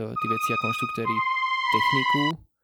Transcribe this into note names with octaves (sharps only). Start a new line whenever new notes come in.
D#6
C6
B5
B5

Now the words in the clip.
tí veci a konštruktéry techniku,